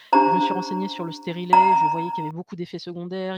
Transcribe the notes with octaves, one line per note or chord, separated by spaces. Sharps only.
D4 G4 C5 A#5
A#5